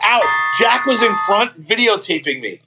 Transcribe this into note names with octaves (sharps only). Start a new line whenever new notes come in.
A#5 C#6 D#6 A6 B6 C7
A5 D#6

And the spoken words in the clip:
out. Jack was in front videotaping me.